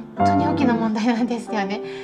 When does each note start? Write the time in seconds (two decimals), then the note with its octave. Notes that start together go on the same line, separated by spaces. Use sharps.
0.20 G2 F5
0.39 E3
0.60 A3